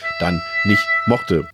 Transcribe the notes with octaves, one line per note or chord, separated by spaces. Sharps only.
E5